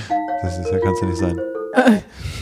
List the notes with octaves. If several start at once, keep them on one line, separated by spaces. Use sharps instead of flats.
D#4 F5
C#5 F5
C#5
A#4
F4
E4
E4
C5
A4
D4 D#5